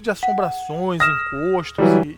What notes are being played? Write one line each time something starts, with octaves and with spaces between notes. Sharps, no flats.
F#5
D#6 F6 A#6 E7
E3 F#3 G3